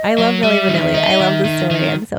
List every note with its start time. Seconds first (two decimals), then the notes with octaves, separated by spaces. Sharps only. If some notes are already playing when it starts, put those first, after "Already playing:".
Already playing: D#5
0.18 F#3
0.43 G3 E5
0.69 D#3
0.94 D#4
1.20 D#3
1.45 D#3
1.71 D#3